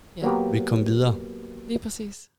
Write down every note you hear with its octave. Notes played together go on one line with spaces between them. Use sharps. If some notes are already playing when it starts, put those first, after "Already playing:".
F#3 A#3 B3 G4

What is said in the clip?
Ja, Vi kan komme videre. lige præcis.